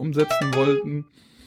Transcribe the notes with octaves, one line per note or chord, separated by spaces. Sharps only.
G4
E5
D5
G#4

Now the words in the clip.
umsetzen wollten,